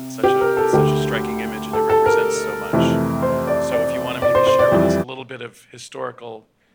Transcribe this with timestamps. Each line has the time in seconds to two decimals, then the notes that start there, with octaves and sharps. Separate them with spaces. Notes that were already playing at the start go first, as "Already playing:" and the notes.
Already playing: C3
0.24 G4
0.41 A#4
0.57 A4
0.73 D2 D3 A3 G4
1.73 A4
1.90 A4
2.06 A#4
2.73 F2 C3 E3 A3
3.22 C5
3.47 D5
3.72 D5
4.22 D5
4.35 C5
4.47 C5
4.59 D5
4.72 F2 E3 G3